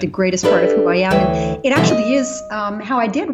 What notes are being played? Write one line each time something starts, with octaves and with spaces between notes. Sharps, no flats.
D4 G4 A4 B4 D5 E5
D2 E3 B4 C#5 E5 G5
B2 D3 E3 F3 G3 E5
D#5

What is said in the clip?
the greatest part of who I am, and it actually is um, how I did